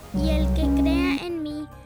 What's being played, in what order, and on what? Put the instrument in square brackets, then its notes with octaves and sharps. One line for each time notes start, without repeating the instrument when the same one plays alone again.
[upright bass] C2 [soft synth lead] F#3
[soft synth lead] C#4